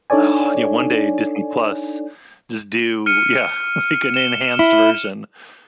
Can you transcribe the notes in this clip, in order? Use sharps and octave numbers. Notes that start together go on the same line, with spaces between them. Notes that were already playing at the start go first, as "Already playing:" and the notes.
D4 D#4 A4 C#5 D5 G#5
F6 C#7 D#7
E7 G7
E4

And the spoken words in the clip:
Oh, yeah, one day Disney Plus just do yeah, like an enhanced version,